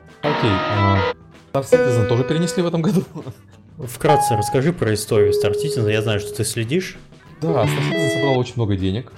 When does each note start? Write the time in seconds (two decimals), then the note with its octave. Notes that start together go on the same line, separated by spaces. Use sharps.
0.25 D3 F#3 G#3 A#3
0.47 D3 D#4 F4
0.76 E4
0.96 F3 D#4 A#4 B4
1.72 B3
4.09 G#5
5.16 G#4
7.49 G#4
7.63 D3 D4 F#4
7.92 E4 G#4 E5